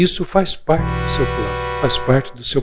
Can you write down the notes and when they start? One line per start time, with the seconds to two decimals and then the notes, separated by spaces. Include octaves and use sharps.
0.77 B1 E3 G3 F#4 B4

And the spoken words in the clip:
isso faz parte do seu plano, faz parte do seu